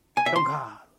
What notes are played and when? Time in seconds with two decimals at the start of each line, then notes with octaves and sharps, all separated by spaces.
0.17 G#5
0.26 E5
0.36 C6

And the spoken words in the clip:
ကြောင်းကား